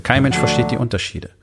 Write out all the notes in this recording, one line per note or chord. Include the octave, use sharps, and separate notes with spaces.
A1 F#2 G3
D2 D3 F3 F#3 F#5